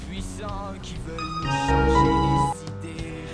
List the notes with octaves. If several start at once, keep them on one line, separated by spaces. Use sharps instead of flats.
D#6
C#3 C#4 A#5 G6 D#7
C2 A#4
C#3 B5